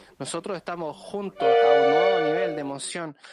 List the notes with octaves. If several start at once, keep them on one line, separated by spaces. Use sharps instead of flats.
A#4 D5 F5 F#5